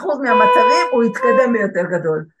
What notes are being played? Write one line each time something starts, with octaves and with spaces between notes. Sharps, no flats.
B4
C5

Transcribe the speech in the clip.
מהמצבים הוא יתקדם ביותר גדול.